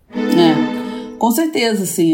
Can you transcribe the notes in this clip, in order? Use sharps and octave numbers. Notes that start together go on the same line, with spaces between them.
G#3 B3 D#4 A4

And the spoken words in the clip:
É, com certeza, sim.